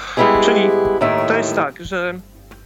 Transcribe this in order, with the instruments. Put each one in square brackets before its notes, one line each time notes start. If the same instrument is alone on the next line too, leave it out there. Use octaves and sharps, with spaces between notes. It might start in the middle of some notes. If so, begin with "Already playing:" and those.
[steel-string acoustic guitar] G3 G#3 B3 E4 G4 G#4
D#2 A2 D#3 E5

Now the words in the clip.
Czyli to jest tak, że